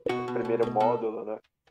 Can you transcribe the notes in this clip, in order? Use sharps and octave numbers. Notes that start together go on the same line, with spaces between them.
B2 F#4
B2
B2
B2
B2 A4